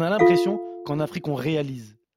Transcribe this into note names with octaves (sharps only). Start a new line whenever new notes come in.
F4 A4 E5 F5